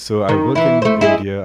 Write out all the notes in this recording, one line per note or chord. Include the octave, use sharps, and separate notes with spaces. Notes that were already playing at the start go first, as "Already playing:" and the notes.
D#3
E3 E4
A3 C5
E4 G#4 D#5